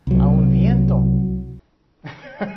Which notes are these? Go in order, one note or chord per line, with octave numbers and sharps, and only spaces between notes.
C2 F#3